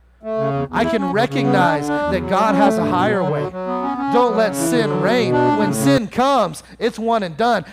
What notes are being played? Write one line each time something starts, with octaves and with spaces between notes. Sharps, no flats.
A3
C#3
E2
E2
E4
C#4
C#3
C#3
B3
D4
D3
D4
E2
F#3
G3
C#4
A3
G2
B2
F#3
D3
F#3
F#3
B3
C#4
C#4
B3
F#3
C#3
E3
D3
F#3
B2
B2
D4
A2
C#3
C#3